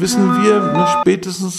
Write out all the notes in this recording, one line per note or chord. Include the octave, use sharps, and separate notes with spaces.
B3
D#6
D5
A5 D#6